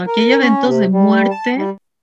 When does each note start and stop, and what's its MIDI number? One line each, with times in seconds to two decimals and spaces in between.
0.07 0.37 70
0.40 0.65 61
0.67 0.86 48
0.93 1.30 55
1.31 1.49 81
1.57 1.70 55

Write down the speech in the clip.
Aquí hay eventos de muerte,